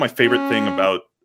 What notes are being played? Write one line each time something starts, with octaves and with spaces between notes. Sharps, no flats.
C#4